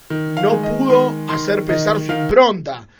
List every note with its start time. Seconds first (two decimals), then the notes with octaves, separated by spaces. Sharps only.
0.10 D#3
0.37 F5
0.50 G#3
0.63 D#5
0.90 D#3 C6
1.29 D#3 C6
1.69 D#3 D#5
2.09 D#3 F5